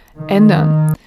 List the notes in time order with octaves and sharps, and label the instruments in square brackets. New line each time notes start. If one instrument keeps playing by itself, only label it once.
[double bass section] D#3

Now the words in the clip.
ändern?